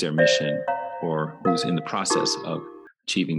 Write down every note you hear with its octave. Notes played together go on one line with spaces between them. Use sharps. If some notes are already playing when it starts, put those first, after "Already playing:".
C5 D5 E5
C#5 F5 A#5
A#4 F5
D#4 F4 G4 A#4 A5 D6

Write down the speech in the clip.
their mission or who's in the process of achieving